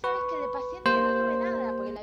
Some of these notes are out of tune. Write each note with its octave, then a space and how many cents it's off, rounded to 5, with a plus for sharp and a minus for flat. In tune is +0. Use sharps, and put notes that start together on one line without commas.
B4 +10 C#6 +0
A#3 +0 G4 +0 C5 +0